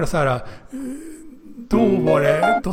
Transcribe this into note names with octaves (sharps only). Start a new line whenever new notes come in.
B2
C#5
D#5
F5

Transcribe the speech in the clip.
det så här. Då var det, då